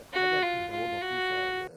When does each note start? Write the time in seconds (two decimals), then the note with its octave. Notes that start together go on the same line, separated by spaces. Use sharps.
0.13 F#4
0.43 F4
0.72 F4
1.02 F#4